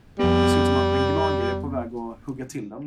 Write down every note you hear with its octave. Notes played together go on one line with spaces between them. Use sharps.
F2 G3 B3